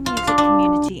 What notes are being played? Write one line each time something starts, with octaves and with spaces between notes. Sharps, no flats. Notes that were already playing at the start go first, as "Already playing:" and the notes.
F4
F5
D4
D4